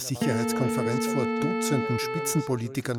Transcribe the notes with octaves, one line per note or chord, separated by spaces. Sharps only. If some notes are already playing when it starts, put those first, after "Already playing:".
A#3 A4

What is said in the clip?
Sicherheitskonferenz vor Dutzenden Spitzenpolitikern